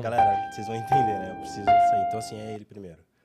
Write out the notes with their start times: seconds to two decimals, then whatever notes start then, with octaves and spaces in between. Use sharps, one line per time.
0.18 G5
0.92 G5
1.67 F5